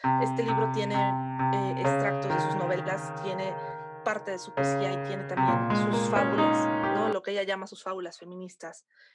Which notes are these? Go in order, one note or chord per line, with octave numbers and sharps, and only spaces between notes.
C3
C3
C3
C3
C#3
D#3
C#3
C3
A#2
G#3
A#3
C#4
D#4
G4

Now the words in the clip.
este libro tiene eh, extractos de sus novelas, tiene parte de su poesía y tiene también sus fábulas, ¿no? Lo que ella llama sus fábulas feministas.